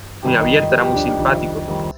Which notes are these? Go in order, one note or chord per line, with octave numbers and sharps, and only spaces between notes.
F2 D#3 G3 G4
D#4
D#4
F2 D#3 G3 G4
G4
D4
D#4
F2 D#3 G3
F2 D#3 G3